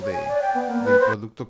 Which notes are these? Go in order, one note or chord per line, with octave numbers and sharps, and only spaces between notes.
C#5
G#5
D5
G5
B3
A#3
B4
C5